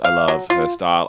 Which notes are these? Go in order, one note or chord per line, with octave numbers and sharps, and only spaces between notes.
F5
F#3
F4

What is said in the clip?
I love her style.